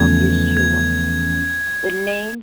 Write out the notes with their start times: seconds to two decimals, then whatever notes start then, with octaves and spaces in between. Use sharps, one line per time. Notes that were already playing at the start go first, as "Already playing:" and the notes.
Already playing: E2 C#3 F3 A3 G#6
0.57 G#6